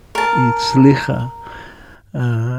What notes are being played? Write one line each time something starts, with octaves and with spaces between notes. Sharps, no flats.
A#4 A5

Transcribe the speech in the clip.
היא הצליחה uh,